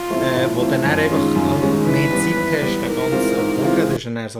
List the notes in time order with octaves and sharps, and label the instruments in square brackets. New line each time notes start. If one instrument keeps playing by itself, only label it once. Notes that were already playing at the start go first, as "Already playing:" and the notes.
Already playing: [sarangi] F4
[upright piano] E3 A3 C4 E4
A2
E3 A3 C4 E4
[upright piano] F#2 [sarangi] F4
[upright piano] D#3 G#3 C#4
F#2
D#3 G#3 C#4
[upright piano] E3 [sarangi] B4
[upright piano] G3 B3
E3
G3 B3
[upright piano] G#2 [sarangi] A#4
[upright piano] E3 G#3 C4 F4
G#2
E3 G#3 C4 F4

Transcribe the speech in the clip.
äh, wo dann einfach halt mehr Zeit hast, den ganzen Bogen, das ist dann so